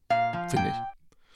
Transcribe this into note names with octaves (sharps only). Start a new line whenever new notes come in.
A#2 F5
F3
A#2 G5